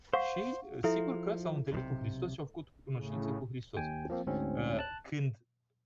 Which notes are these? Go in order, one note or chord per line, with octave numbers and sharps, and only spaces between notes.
C5 F5 F#5 C#6
F3 E4 A4 E5
B1 A2 C3
A2 C#3
D#2 G5 G#5
F3 A#3 C4
D2 G#2 C4 C#4
A5 F#6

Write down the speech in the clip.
și uh, sigur că s-au întâlnit cu Hristos și au făcut cunoștință cu Hristos. Uh, când Uh,